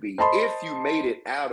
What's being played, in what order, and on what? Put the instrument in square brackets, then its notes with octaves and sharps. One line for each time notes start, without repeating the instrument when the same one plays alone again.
[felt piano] C5 D#5 A5 B5 C6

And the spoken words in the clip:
be if you made it out